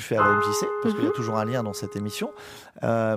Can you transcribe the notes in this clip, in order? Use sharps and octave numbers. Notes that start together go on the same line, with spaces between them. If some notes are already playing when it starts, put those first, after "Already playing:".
G#4 A5 C6 D#6 E6 F#6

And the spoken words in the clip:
fais à la MJC, parce qu'il y a toujours un lien dans cette émission. Euh,